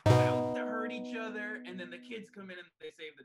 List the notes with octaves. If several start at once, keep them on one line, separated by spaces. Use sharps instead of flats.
G#2 B2 B3 D#4